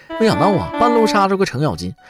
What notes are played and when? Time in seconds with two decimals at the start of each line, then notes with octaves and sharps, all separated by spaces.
0.10 E4
0.31 D4
0.52 E4
0.74 D4